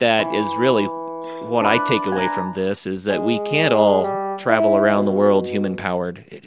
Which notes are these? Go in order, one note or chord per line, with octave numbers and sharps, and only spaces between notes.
E3
D4 B4
G#5 A#5
G#3
G3
E4
B2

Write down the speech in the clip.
that is really what I take away from this is that we can't all travel around the world human powered.